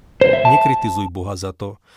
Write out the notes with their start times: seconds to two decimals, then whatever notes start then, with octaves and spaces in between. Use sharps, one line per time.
0.21 C5
0.33 E5
0.45 A5